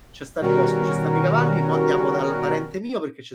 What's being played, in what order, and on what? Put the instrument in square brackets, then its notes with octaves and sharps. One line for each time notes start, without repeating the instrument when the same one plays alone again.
[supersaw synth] B2 D#3 G3 C#4 F#4 A#4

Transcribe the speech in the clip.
c'è sta il bosco, c'è stanno i cavalli, ma andiamo dal parente mio perché ci